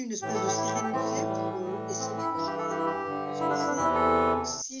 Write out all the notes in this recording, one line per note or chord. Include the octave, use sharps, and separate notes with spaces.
A2 E3 G4
A4
G4
E4
G4
A4
G4
A2 E3 C4
A3
G3
G3
A2 E3
C4
E4
G2 E3 E4
G4
A4
G4
E4
G4
G2 D3
E4
D4
E4
D4
E2 C3 E3 E4
A4